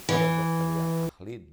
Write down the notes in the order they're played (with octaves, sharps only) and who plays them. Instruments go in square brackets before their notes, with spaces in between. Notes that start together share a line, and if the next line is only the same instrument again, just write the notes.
[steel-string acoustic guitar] E3